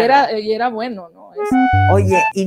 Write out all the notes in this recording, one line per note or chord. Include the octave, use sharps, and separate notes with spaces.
G#4
C4 F#5
G2
A5